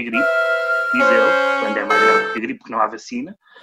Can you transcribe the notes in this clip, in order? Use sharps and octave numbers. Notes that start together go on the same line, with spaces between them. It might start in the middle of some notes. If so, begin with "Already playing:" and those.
B4 C5 E5 F6
C#4 C5
G1 C2 G2 A4 G6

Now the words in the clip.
a gripe, diz ele, quando é mais grave do que a gripe, porque não há vacina.